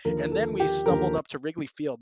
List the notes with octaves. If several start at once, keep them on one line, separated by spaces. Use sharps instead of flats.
D#2 D3 F3 A#4
A4
G4
D#2 D3 F3 A#4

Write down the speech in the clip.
And then we stumbled up to Wrigley Field.